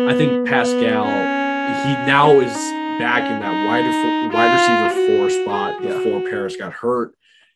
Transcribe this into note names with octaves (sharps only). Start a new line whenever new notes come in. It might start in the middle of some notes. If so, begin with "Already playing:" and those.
Already playing: B3
B3
C#4
C#4
D#4
C#4
D#4
F4
F#4
G#4
F#4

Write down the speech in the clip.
I think Pascal. He now is back in that wider wide receiver four spot Yeah. before Parris got hurt.